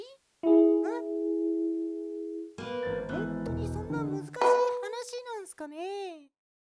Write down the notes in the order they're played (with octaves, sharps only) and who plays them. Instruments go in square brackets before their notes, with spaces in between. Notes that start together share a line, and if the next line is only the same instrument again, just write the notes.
[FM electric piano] E4 G#4
[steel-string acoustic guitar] A#3 B4
[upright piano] G#1 C5 A6
[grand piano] G#2 B3 F#6 [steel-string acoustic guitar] E3
[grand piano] E1
[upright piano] D3 [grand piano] D#3
[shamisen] B4